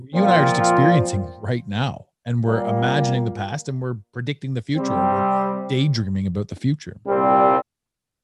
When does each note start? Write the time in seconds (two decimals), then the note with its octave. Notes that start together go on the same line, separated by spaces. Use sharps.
0.14 A#2 F3 C4 F4
2.45 A#2 G3 A#3
4.76 C3 G3 C4
7.06 C2 A#2 G3 C4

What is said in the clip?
You and I are just experiencing right now and we're imagining the past and we're predicting the future or we're daydreaming about the future.